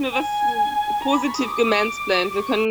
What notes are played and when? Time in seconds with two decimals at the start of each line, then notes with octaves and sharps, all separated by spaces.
0.12 G#5
1.02 A#5
1.13 B5
1.24 C#6
1.35 D#6
1.46 D6
2.35 C#6